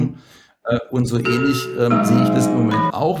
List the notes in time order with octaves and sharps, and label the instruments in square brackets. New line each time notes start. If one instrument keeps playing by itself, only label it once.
[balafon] F#4 A4
[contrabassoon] G#2 [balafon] F#3 G#3
[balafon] E3 B5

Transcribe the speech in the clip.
Mhm. Äh, und so ähnlich ähm, sehe ich das im Moment auch.